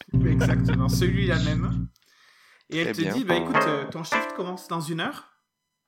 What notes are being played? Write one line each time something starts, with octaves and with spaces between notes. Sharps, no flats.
A#1 C3
E2
D#3 A3 C#4 G#4 C5 D#5
D4 E4 C5 D5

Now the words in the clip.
exactement, celui-là même. Et elle te bien. dit, bah écoute, euh, ton shift commence dans une heure.